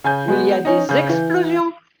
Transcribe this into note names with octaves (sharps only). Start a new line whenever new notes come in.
C#3 G#5 G6
G#3 B3 F#4
C#4 D#4
C#3 G6
E3